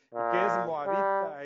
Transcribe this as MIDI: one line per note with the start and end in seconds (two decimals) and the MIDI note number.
0.14 0.64 46
0.86 1.27 55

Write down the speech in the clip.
y que es moabita